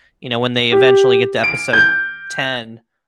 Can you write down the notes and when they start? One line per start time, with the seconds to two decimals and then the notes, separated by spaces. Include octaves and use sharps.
0.72 G4
1.44 D7
1.73 G6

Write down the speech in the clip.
you know, when they eventually get to episode ten